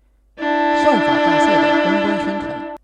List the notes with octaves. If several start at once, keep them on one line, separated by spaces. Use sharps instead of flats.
D4 E4